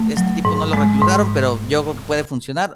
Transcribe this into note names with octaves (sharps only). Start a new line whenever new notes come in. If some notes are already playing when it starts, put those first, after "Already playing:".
Already playing: A3
F#3
G#2
G#3
G#2